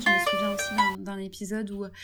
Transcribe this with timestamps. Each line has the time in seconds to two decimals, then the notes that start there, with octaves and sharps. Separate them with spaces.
0.06 F4
0.26 D5
0.59 G5
0.78 B5